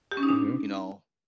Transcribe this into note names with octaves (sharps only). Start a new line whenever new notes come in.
G4
C#4
D#4
D4